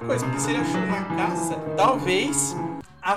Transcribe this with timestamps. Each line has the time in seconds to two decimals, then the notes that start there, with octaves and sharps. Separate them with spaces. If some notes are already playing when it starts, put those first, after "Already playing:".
0.01 A#2
0.11 B2
0.22 C3
0.33 C#3
0.44 D3
0.59 E3
0.74 F#3
0.89 G3
1.10 E3
1.21 F3
1.36 E3
1.51 D#3
1.66 D#3
1.80 D3
1.91 C#3
2.05 D3
2.27 C#3
2.50 F3
2.57 E3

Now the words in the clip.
coisa, porque se ele achou na casa, talvez a